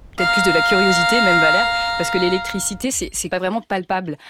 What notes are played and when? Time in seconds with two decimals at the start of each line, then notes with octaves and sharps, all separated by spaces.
0.19 F5 A#5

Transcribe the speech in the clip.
peut-être plus de la curiosité, même Valère, parce que l'électricité, c'est, pas vraiment palpable.